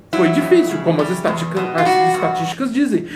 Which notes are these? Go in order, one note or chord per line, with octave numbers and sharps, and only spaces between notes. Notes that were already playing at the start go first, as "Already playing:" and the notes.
F#3 E4
F2
C#3
G3
E2
B2
F4
G3 F#4
G2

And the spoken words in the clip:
Foi difícil, como as estatísticas, as estatísticas dizem.